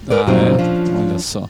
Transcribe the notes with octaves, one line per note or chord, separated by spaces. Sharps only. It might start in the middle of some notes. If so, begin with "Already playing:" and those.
A#4 B4 D5
F2 A#2 F#3 G3 C4 D#4
F3 C#4 D4 F4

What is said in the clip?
Ah, é? Olha só.